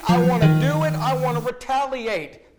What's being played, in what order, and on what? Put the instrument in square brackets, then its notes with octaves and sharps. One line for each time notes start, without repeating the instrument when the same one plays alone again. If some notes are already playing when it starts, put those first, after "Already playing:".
[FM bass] F3
D#3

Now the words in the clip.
I want to do it. I want to retaliate.